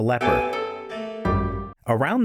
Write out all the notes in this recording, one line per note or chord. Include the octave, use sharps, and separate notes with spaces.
F#2 B3 G4 A4 B4 C#5 E5 G#5
A4
A3 A#3
G#1 F#2 G3 G4